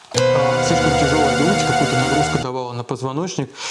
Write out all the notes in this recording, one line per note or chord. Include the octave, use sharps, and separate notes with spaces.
D#2 B2 B4 C5 F5 F#5